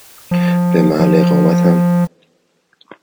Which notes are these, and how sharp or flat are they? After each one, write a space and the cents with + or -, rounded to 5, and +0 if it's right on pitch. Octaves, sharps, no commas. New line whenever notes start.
F3 +15
F3 +5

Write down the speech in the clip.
به محل اقامتم.